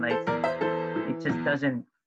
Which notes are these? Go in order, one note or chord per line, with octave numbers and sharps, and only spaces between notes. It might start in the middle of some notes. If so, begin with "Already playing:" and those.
Already playing: E3
A4 C5
E2 A#4 D5
C5 E5
E3 A4 C5
E3
E2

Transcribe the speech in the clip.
Like it just doesn't